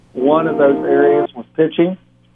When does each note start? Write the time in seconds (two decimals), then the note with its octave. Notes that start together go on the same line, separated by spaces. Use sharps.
0.14 C3 F3 A#3 D#4
0.84 C3 G3 D4 F4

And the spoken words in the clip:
One of those areas was pitching.